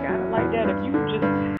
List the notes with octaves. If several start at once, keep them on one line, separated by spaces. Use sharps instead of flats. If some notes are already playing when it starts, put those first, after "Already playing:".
Already playing: E2 C#4 E4
F#3
E2
G2
D3
G2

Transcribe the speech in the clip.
got it like that, if you just